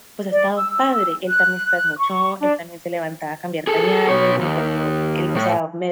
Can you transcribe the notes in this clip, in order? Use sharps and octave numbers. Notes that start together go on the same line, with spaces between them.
D5
E6
F#6
C#6
D4
G#4 A4
B2 C#5
D#2
A2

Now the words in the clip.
pues ha estado padre. Él también se trasnochó, él también se levantaba a cambiar pañal mientras yo, él, o sea,